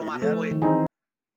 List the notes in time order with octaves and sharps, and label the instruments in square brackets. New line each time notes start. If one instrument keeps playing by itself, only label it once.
[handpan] F3 [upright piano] A3
[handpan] D#3
[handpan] E3 [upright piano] C4 D#4 G#4